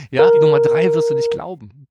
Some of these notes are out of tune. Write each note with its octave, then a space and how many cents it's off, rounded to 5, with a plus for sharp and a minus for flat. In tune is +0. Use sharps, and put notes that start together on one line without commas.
A#4 +0